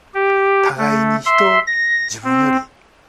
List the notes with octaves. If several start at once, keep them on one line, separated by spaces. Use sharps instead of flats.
G4
A3
E5 C6
A#6
C4